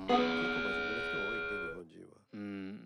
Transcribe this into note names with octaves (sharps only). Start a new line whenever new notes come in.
B3 G#4 B4